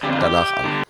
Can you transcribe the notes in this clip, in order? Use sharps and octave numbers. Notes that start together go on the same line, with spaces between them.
F2 D3 G4
F4
G4
D3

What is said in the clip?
danach an.